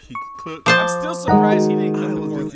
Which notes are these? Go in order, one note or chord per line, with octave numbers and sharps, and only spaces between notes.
C#6
F3 C5 A5 D6
D#3 G#3 D#5 F#5 A#5
F#4